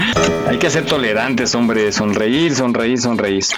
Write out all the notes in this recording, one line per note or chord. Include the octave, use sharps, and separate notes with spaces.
E2 D5 E5 D#6